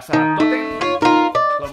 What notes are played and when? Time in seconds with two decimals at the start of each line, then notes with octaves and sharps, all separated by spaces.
0.13 D#3 D#4 A5 D#6
0.40 A3 D#4
0.81 F4 C#5
1.02 D#4 F4 A#4
1.35 D5 D#5